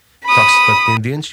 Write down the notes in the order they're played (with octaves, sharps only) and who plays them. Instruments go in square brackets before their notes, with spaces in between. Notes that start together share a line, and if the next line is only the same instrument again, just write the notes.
[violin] B5 D#6